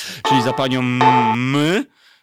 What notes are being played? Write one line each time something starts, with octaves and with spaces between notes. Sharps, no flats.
F#4 A4
F#4 A4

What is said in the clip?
czyli za panią My